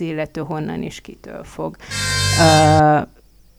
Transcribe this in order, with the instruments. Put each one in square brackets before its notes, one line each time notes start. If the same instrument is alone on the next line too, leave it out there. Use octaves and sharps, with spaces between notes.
[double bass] G1 G2 [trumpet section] A#3 C5